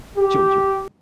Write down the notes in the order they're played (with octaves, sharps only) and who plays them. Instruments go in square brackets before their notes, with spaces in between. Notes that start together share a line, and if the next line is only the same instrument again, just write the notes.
[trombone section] G4